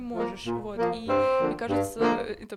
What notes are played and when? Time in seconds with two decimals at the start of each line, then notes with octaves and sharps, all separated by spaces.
0.15 F3 A#3
0.45 A#2
0.76 F3 A#3
1.07 G2 C4
1.38 D3 F3 A#3
1.68 G2
2.00 D3 F3 A#3